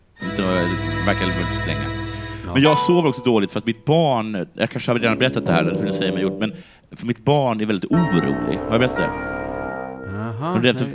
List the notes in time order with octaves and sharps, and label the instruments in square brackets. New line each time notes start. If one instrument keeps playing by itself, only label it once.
[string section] B1 G#2 E4 B4 A#6
[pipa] B3 A4 B4
[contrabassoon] C#2
[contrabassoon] G2 [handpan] D#3 E3 F#3
[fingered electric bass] D#1 D4 [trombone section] C2 [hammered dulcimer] A3 A#5
[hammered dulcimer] A#4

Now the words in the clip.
Lite, verkar väldigt stränga. Ja. Men jag sover också dåligt för att mitt barn, jag kanske har redan berättat det här, det får ni säga om jag gjort, men för mitt barn är väldigt orolig. Har jag berättat det? Aha, Hon är rädd för, nej.